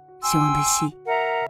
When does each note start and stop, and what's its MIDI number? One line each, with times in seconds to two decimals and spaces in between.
0.22 0.83 79
0.22 0.83 80
0.22 0.83 84
0.22 0.83 88
1.07 1.44 70
1.07 1.44 76
1.07 1.44 78
1.07 1.44 82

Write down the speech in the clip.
希望的希。